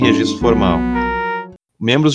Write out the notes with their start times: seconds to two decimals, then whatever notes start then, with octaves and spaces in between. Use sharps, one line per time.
0.01 G2 A3 C#4 D#4 C6
0.41 B1 F3 F#3 B3
0.95 A#4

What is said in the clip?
registro formal. Membros